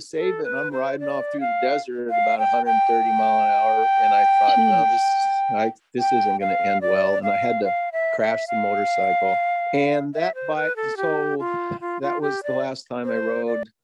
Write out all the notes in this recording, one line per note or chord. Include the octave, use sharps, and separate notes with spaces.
A4
B4
C5
D5
F5
F5
G5
G5
G5
F5
D5
F5
F5
E5
E5
F5
E5
C5
B4
A4
G4
F4
F4
F4
G4
D5
C5
D5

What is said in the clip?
save it, and I'm riding off through the desert at about 130 mile an hour. And I thought, Jeez. no, this, I, this isn't going to end well. And I had to crash the motorcycle and that bike so that was the last time i rode